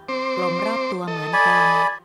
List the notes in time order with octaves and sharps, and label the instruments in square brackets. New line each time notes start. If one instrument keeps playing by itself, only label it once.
[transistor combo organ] C4 C5 D6
A4 D#5
[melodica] D5 G#5 B5